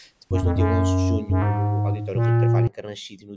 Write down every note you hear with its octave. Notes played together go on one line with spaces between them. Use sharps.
F#2
F2
F#2
F#2
G#2
A#2